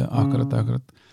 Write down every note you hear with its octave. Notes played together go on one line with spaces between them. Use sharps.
C#3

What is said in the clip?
akkurat, akkurat.